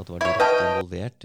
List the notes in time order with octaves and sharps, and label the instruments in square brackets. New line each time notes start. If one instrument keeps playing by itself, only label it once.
[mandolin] E4 C#5
[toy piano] B4 A5 [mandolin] D#5 G5